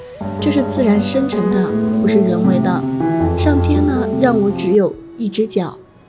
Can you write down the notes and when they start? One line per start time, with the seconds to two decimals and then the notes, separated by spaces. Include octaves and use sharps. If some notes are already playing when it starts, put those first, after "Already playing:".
0.21 G2
0.39 G#3
0.58 G2
0.77 G2
0.95 B3
1.14 B3
1.32 G#3
1.51 B3
1.70 A2
1.88 A2
2.08 A3
2.26 A2
2.44 C3
2.63 C3
2.83 C3
3.00 E3
3.20 F2
3.38 F2
3.57 F2
3.75 G3
3.95 A3
4.13 C3
4.32 C3
4.50 F3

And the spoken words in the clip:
这是自然生成的，不是人为的。上天呢，让我只有一只脚。